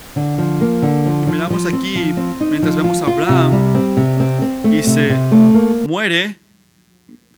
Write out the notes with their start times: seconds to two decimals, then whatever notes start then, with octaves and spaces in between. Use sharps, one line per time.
0.16 D3
0.38 F3
0.61 A#3
0.82 D3
1.06 F3
1.27 F3
1.50 F3
1.73 C4
1.95 F3
2.17 C4
2.40 D#4
2.63 F3
2.84 F4
3.07 F4
3.29 C3
3.52 G3
3.75 C4
3.97 C3
4.20 C4
4.42 C4
4.64 A3
4.87 C3
5.09 C3
5.31 A3
5.54 A#3